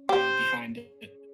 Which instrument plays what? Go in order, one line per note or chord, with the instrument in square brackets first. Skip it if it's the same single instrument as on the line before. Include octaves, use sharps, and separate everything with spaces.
[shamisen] G4 [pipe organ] C5